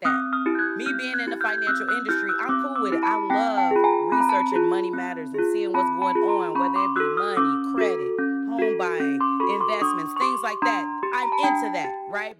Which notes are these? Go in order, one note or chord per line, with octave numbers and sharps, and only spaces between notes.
C4 D#6 F6
D#6 F6
E4 G4
G6
F#6 G#6
C4 F6 G6
F#6 G#6
E4 G4
F6 G6
G#6
G6
C4 E6 F#6
E6 F#6
E4 G4 F6 G6
E6 F#6
C4 D6 E6
D6 E6
E4 G4
A5 B5
C4 G5 A5
G5 A5
F4 G#4 B5
G#5 A#5
C4 B5
A#5
A5 B5
F4 G#4
C4
F4 G#4
C4 A5 B5
A5 B5
F4 G#4
A#5 C6
C#4 B5 C#6
C6 D6
F#4 A4 E6 F#6
D#6 F6
C#4 D6 E6
F#4 A4
C#4
F#4 A4
C#4
C6 D6
F#4 A4 B5 C#6
C6 D6
D4 C#6 D#6
C#6
G4 C6 D6
D4 A#5 C6
G4 C6
B5
A#5
A5 B5
D4 G5 A5
G4